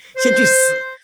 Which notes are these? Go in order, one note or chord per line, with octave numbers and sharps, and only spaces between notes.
C5